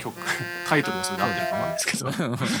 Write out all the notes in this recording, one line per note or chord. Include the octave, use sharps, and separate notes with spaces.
F3
F#3
F3
F5
E5
G3 D#5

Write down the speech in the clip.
曲、タイトルがそれで合ってるかわかんないですけど、ね。